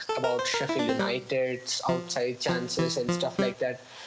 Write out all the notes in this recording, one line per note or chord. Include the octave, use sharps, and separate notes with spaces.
A4
A#4
C5
A#4
E4
D4
C4
G3
F3
F3
E3
F3
G3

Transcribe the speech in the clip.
about Sheffield United's outside chances and stuff like that,